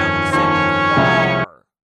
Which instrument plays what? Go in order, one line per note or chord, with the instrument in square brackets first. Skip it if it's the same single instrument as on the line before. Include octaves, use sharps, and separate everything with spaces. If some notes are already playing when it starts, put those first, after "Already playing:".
Already playing: [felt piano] G1 F2 D#3 [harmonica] C#4 C#5
[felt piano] G1 F2 D#3 [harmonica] C#4 C#5
[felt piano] C2 C3 F3 G#3